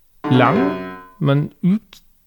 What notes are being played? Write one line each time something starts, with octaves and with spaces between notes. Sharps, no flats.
D3
C#3
C3
F#2